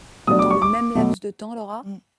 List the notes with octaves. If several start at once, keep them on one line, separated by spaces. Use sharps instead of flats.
B2 F#3 A3 D4 D#6
D6
C#6
D6
B2 F#3 A3